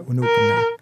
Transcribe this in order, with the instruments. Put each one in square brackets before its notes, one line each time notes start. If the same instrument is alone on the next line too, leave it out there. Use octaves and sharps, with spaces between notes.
[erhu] A#4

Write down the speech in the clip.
und übernehmen.